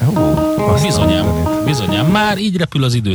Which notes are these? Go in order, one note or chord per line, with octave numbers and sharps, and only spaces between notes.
D#4
D#4
G#3
G#3
D#4
G#3
D#4
G#4
D#4
G#3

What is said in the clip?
Ó, azt Bizonyám, mindenit. bizonyám, már így repül az idő.